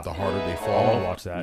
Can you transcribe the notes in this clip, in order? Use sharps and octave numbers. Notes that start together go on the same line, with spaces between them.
B3 D#4 G#4 B4 E5
A3 D#4 G#4 C#5 F#5